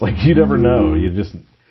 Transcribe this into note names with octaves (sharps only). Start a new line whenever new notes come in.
D#2
G#3
D#2 F4
D#2 D#4